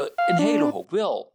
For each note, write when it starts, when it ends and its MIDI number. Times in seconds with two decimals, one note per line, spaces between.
0.18 0.38 77
0.39 0.70 62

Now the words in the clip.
een hele hoop wel.